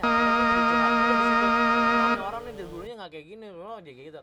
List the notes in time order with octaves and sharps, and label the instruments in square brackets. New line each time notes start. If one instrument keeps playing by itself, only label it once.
[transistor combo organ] A#3 D#5